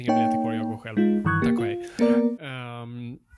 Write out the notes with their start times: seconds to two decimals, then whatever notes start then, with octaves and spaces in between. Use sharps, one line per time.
0.08 A#3 D#4 C#5 G5
0.97 G#3 D#4 F4
1.25 G2 D#3 E3 C#6 F#6 G#6
1.42 A#3 G4
1.58 F4
1.99 A#3 B3 A#4 D5